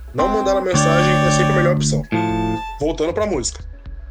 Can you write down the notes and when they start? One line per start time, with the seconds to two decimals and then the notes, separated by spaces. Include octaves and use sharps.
0.19 C4
0.74 D2 C#5 D5 G5
2.12 A2 F3 A5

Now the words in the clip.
Não mandar a mensagem é sempre a melhor opção. Voltando para a música.